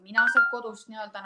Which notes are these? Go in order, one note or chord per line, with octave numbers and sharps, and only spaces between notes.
F#6
G6
F6